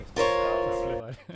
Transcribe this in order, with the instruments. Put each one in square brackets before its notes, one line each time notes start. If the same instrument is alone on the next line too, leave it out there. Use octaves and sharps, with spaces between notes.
[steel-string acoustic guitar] F4 A#4 C5 C#5